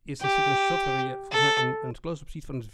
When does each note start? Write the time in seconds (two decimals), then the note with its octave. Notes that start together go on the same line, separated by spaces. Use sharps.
0.22 G4
1.32 A4